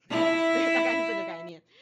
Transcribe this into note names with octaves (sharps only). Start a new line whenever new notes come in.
E4